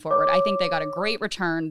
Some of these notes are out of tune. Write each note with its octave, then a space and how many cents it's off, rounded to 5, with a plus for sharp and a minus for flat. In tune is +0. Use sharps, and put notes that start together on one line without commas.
C#5 +0 D6 +0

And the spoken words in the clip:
forward. I think they got a great return.